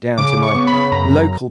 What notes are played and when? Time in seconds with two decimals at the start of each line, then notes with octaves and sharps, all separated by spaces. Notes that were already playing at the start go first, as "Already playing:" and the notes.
0.18 C#3 D6
0.37 C#3
0.43 C#6
0.55 B3
0.67 B5
0.73 C#3
0.92 F#2 A#5
1.10 F#2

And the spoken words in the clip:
down to my local